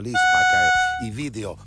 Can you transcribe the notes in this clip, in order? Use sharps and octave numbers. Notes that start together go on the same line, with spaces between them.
F#5